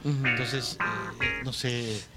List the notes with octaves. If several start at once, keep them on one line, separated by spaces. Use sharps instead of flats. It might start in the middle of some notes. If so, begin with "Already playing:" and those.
D4 D#4 F4 F#4 C#5
F3 G3 G#3
C#4 G#4 A#4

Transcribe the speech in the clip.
Entonces, eh, no sé,